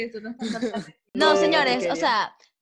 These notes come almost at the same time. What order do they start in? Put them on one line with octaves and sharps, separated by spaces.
G4 D5 F5 A4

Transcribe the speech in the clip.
Eso no es tanta plata. No, No, señores, o sea,